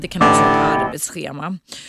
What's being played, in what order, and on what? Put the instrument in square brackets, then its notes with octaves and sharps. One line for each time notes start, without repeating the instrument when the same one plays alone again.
[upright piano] A1 [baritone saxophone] D3 [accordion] E4 G4 [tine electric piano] D6